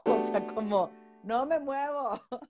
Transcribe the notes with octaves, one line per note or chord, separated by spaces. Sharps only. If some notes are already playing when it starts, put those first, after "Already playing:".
A3 B3 D4 F#4 G4 A4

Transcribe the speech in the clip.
O sea, como no me muevo.